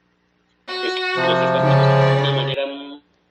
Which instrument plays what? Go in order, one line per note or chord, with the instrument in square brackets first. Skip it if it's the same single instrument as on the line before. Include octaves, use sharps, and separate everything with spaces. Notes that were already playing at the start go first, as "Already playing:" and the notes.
[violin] F#4
[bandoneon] C3 F3
[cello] C#3 [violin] C#5 D5